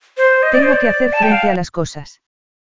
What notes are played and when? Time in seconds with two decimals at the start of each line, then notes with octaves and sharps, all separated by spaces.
0.17 C5
0.43 D#5
0.53 D5
0.63 C5
0.73 D5
1.13 A5
1.23 G5
1.32 F5